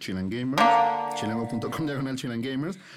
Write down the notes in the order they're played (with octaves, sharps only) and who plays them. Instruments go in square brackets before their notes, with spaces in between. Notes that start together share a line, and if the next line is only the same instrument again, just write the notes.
[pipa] D3 A#3